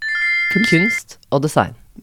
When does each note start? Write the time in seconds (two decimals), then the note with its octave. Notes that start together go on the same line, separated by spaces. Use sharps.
0.02 A6
0.08 C7
0.15 F6
0.22 C7